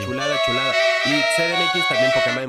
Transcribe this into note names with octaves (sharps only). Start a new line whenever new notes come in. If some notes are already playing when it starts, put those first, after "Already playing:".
Already playing: C#5
D5
C#5 E5
F#4
G4
F#4
G4
A#4
C#5 F#5
C#5
G4 E5
F#4
D4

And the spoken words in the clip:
Chulada, chulada. Y CDMX también, poca madre.